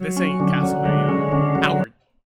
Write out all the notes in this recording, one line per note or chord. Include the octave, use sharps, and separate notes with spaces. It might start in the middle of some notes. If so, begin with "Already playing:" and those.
Already playing: F#3
C#4
D3
F#3
D3 G#3
C#4
D3
F#3